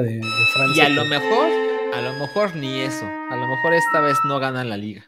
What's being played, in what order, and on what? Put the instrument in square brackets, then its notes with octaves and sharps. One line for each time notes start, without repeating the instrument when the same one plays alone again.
[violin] E6
A#6
C4 A4
G#6
[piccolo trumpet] D#4
A#5
E6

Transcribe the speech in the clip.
de, Francia. Y a lo mejor, a lo mejor ni eso. A lo mejor esta vez no ganan la Liga.